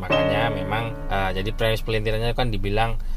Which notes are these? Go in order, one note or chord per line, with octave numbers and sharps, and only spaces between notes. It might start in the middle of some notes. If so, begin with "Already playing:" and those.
D3 C#4 D#5 E7 G7